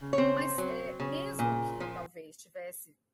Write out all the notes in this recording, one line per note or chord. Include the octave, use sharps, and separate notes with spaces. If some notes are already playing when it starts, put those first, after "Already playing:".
Already playing: C#3
C#5
C4 C5
F#3
C#3
A#2
F3